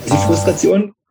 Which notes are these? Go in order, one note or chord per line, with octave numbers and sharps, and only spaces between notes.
G2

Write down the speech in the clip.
Also die Frustration